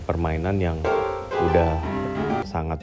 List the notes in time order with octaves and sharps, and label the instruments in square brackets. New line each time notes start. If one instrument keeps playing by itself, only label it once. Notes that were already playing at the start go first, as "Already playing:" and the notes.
[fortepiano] G4 A4 A#4 C5 C#5
G4 G#4 B4 C5
E4 G5 A5
G2 C3
D2 G#3
A#2 G4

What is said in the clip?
permainan yang udah sangat